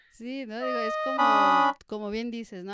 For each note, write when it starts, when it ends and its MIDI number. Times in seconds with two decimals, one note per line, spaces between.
0.62 1.14 75
1.18 1.70 61
1.18 1.70 62
1.18 1.70 83
1.18 1.68 87